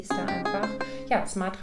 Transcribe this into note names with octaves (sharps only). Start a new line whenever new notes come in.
C#3 G#3 C4 D#4 G#4
G4
G#4
C5
C5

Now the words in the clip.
ist da einfach, ja, smart